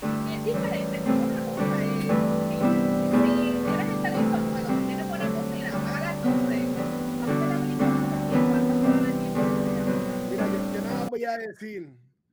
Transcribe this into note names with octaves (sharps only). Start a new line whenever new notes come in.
G2 D3 A3 E4
F#2 E3 G3
C3 E3 A3 C4
D3 G3 D4 F#4
G2 E3 A3
C3 G3 B3 E4
E2 B2 A3 E4
D3 G3 D4
D2 C3 E3 A3
C3 G3 C4 F#4
D3 F#3 A3
D2 D3 G3
D2 C3 F#3 B3
G2 E3 B3
D3 G3 D4 F#4
D2 D3 G3 C4 F#4
F#2 E3 B3
C3 G3 C4
E2 D3 G3
B2 F#3 C4 F#4
A2 G3 D4
C3 E3